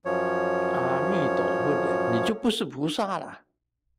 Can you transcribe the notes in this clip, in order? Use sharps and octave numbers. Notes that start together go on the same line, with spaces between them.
F#2 F3 C#5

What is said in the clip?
阿弥陀佛的，你就不是菩萨了。